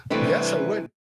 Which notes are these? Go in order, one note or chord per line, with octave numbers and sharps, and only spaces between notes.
C3 E3 G3 A3 D4